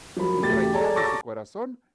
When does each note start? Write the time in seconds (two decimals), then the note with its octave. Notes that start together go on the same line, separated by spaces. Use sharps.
0.16 F3 F#3 A#4 B5
0.41 E2 B2 A3 G4 A6
0.73 G#4 A4 C#5 D5 A5 A#5
0.96 A5 C#6 D6 E6 A6 A#6